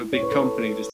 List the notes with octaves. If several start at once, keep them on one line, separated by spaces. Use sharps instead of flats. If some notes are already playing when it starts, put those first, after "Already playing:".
Already playing: E4
G#3 C#5
B4
A4